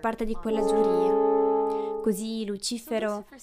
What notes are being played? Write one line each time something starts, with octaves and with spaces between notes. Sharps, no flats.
G#3 C#4 G#4 A4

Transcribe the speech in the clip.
parte di quella giuria. Così Lucifero